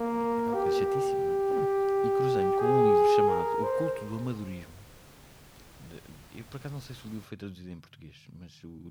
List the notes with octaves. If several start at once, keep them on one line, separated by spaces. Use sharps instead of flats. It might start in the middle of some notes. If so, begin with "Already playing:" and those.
Already playing: A#3
G4
G#4
A#4
C5